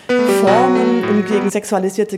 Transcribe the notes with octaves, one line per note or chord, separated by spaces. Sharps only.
B3 B4
A3
G3 G4
B2 F#3 F#4
A3
A2
G3 B3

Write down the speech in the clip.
Formen, um gegen sexualisierte